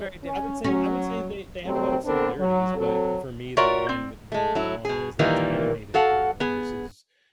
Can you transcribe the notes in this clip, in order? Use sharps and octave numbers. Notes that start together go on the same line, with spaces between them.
C#4
F#3 C#4
D#2 C3 F#3 A3 C4
D3 B3 C4 D4 A4 A#4
F#3
F#3 C4 A4
F4 F#4 A#4 C#5 D5 E5
C4
G#3 A3
F#3 E4
B2 G#4
A#2 D#3 E3 G3 A#3
F#4 A4 F5 F#5
B3 G#4